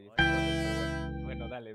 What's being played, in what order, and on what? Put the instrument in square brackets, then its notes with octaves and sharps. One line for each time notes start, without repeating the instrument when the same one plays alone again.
[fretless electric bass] C#2 E3 [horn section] E4 [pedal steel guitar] G5